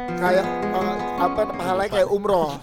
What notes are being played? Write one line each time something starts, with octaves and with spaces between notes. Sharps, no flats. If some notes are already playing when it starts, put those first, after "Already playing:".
Already playing: B3
F3
G#3
B3
G#3
G#3
B3
C#4
C#4
A#3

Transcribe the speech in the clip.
kayak eh, apa pahalanya kayak umroh.